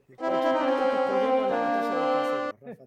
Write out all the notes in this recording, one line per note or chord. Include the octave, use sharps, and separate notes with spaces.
C4 E4
E4
E4
D#4
D4
C#4
C4
A#3 D4
C4